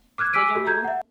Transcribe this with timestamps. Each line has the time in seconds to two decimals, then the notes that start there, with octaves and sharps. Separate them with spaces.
0.18 D6 F6 F#6 G#6
0.33 G#5 D6 E6 B6 D7 D#7
0.55 F#4 G4 A4
0.67 A#5 G6 G#6
0.84 E5 F#5